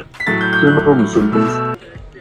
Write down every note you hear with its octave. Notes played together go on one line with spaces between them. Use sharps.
B6
A2 F#3 A3 A6
G6
G6
F#6
B2 A3 E6
E6